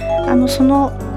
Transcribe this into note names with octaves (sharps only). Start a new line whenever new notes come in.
E5
G#5
F4
C#5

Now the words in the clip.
あのその